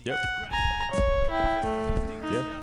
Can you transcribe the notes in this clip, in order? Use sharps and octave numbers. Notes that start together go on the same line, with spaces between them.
F#5
G#5 A#5
C#5
E4 G5
A3
D#4